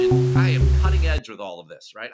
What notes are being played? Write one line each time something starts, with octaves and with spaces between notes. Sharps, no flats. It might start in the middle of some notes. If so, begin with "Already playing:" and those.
Already playing: F#4
C3
C3
C#2
C#2